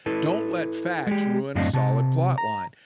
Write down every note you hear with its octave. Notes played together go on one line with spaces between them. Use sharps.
E4 A4 B4
G#3 G4
F#2 A2 C4 D4 D#5 F5
C3 A5
A#5